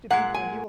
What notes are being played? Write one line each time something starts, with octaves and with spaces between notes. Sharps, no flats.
A#2 G#3 F#5
G#5